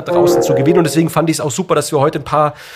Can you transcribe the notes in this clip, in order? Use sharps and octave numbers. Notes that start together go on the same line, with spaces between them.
F3
D#2
D#2
C#3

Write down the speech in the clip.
draußen zu gewinnen. Und deswegen fand ich es auch super, dass wir heute ein paar